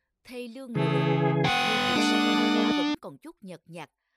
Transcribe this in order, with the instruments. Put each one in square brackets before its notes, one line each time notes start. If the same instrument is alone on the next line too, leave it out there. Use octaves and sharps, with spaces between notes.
[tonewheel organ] C#3 E3 G#4 [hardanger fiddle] A3
[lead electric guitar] B3 G5 [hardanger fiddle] F#5 D#6
[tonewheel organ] G#3 A#3 [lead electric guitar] D4